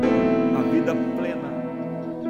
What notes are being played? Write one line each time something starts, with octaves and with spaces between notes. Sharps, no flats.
A3 C4 E4 A4